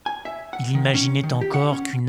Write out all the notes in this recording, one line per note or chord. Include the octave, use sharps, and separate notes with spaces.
G#5
E5
F#5
D#3
C#4
D#3
G4
F#5
C#4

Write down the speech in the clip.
il imaginait encore qu'une